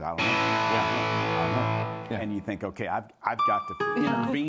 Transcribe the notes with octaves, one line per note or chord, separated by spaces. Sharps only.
A2 E3
D6
G#4
A#3